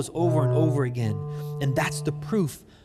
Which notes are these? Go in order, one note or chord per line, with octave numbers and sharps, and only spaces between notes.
B2
D3